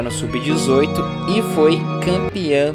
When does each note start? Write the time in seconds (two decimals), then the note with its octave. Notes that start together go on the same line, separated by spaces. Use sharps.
0.09 D#3 B5
0.30 C#6
0.49 F#3 A#3 D#6
0.69 C#6
0.89 D#3
1.29 F#3 A#3
1.68 D#3
2.09 F#3 A#3